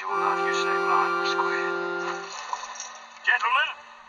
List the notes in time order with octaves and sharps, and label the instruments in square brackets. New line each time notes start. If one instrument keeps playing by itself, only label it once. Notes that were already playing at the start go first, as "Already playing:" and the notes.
[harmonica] F3 F6 [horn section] G4 [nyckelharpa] D6